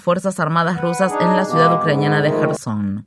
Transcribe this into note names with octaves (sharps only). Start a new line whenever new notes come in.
B4 F#5
D4 D#4 G#4
B2 G#3 A#3 G4
G#2 B3
D#3 F3 G#3 A3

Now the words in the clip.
Fuerzas Armadas rusas en la ciudad ucraniana de Kherson.